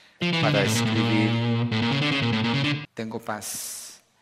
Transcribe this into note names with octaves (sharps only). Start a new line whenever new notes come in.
F3
E3
D3
C#3
A2
A#2
A2
A#2
A2
A#2
C#3
D3
C#3
A#2
A2
A#2
C#3
D3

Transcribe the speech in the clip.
para escribir, tengo paz